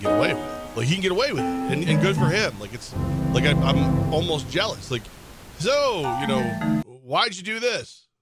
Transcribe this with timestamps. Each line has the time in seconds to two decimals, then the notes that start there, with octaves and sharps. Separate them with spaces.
0.05 B3 C#4 D#4 G#4 D#5
1.38 C4 A4 G5
1.69 F3
1.88 D#3 G#3 B4 C#5 D5
2.16 E2 A2 C#3 A5
2.91 G1 C#2 E3 C4
6.03 F5 G5 A5 A#5 D6 F#6
6.21 G3 A3 G6
6.35 E3 A#4 G6 A6
6.61 D3 E3 F3 A3 D#4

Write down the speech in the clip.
get away with. Like he can get away with it, and and good for him. Like it's like I, I'm almost jealous. Like so, you know, why'd you do this?